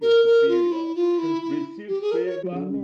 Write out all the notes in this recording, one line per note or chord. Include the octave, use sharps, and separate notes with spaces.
A#4
A#4
F4
E4
F4
E4
E4
G4
G#4
A#4
C#5